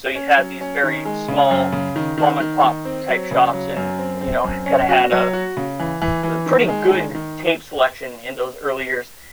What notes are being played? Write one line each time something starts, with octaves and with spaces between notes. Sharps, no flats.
C#4
F#3
C#4
D#3
G#3
C#3
F#2
C#3
D#3
D#3
D#3
D#3
C4
F#3
C#3
F#3
F#2
C4
C4
F#2
C#4
F#4
F#3
F#4
C#3
E3
E3
E3
D#3
G#3
D#3
D#3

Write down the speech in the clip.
So you had these very small mom and pop type shops, and you know, kind of had a, pretty good tape selection in those early years.